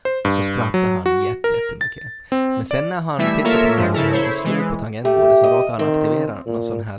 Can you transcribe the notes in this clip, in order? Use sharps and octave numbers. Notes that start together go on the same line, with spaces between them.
C5
G2
F#3
F#4
A#4
A6
C4
D5
E3 G3 A3 E4 E5
A#3 F4 A4 A#4 C#5 E5
G2 F3 G#3
C#3 E4 A4 A#4
E4 C5 C#5
E3 G#3
A3 G4
D#5
D#3 C4
A#2